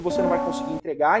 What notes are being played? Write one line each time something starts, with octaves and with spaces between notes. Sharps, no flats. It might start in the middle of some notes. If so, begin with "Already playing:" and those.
D4
B3
C#4